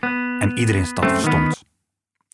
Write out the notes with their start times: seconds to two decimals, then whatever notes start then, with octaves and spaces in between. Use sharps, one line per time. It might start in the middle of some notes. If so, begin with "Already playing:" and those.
0.03 B3
1.03 F#2 A3 C4
1.24 D#3 B3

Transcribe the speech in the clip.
En iedereen staat verstomd.